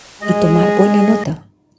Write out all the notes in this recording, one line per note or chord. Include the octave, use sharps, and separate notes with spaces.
G#3 G#4 D#5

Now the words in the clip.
y tomar buena nota,